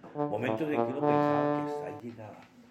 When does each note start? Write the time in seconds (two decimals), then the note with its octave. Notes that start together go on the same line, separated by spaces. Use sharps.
0.16 D3
0.45 A2
0.73 A#2
1.01 D3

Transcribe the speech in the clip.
Momentos en que uno pensaba que hasta ahí llegaba,